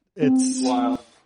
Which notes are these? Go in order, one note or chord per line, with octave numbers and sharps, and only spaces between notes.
C4
C4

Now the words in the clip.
It's wild.